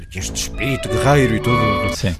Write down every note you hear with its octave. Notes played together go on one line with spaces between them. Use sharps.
A1
E5 D#6
D2 F#4 D5 A6
D2 D3 B3 D5 C#6